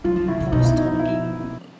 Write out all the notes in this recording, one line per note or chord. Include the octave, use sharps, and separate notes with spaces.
F#3 F4
F3
C#3 E4
D3
B2 D#4
E4
D#4
E4